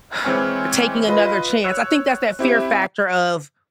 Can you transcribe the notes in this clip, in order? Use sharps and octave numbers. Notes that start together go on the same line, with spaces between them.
E3 G#3 C4 C#5 G#5 F6
F4 B4 D#5 B5
C#5 E6 F#6
C4 E4 G4 E5